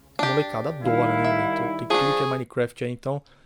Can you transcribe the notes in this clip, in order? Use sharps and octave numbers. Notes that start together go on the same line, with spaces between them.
D4 G4
D#3 G3 E4 F5
E5
F3 D4 G#4 C#6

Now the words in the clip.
molecada adora, né, velho? Tu- Tem tudo que é Minecraft aí, então